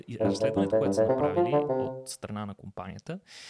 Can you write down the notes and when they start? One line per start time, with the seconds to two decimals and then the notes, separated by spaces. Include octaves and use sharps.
0.20 A2
0.24 G2
0.40 A2
0.56 G2
0.72 A2
0.85 G2
0.97 A2
1.08 C3
1.20 D3
1.36 F3
1.52 D3
1.69 C3